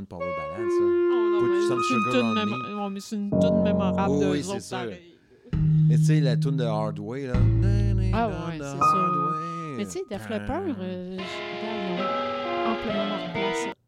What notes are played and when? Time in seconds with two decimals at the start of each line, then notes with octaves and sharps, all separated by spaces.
0.19 C#5
0.58 F4
1.77 D#6
3.32 F#1
5.53 D#3
7.34 A1
8.81 D#6
11.19 G#3 F4 E5
11.97 B3 G4 G#4 C#5 E6
12.45 F4
12.89 D3 F3 E5
13.35 B3 E4 A#4 C7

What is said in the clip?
une power ballade, ça. Oh, non, Put mais some sugar on me. mais c'est une toune mémorable Oh de oui, c'est. Mais tu sais, la tune de Hardway, là. Ah ouais, c'est sûr. Mais tu sais, Def Leppard, euh, je- regarde, ils ont amplement leur place.